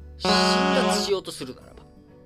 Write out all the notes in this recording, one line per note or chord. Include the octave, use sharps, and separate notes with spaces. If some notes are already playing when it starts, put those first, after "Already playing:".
F#3 G#3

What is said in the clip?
侵奪しようとするならば、